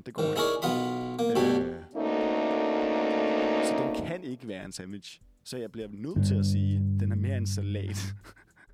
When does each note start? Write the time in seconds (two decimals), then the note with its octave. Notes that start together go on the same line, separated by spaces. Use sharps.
0.18 G#2 D#3
0.36 D#4 E4 G#4 A#4 C#5 D5
0.62 B1 B3 F4 D#5 B5
1.19 A#3
1.35 D2 B2 D4 G4 B5
1.95 D2 A3 A#3 C#4 D#4
6.16 G2 D3